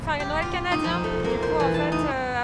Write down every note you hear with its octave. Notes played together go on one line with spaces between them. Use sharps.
G4
F4
D#4
F3
A3
A#3
C5
E3
A5
D#4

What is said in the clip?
fait un Noël canadien. Du coup, en fait, euh,